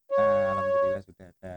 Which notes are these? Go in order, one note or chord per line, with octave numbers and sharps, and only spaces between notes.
C#5